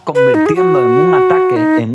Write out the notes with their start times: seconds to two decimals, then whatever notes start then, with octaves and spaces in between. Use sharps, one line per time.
0.15 B4
0.34 D#4
0.46 G#4
0.56 F#4
1.56 D#4